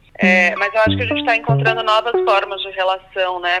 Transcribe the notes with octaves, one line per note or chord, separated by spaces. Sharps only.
G3
C#6
G2
D4
C#3
F#4
F#4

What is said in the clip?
É, mas eu acho que a gente está encontrando novas formas de relação, né?